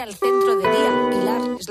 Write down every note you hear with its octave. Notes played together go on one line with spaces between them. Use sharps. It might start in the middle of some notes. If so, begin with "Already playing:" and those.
G4
A3 B3 B4
D#2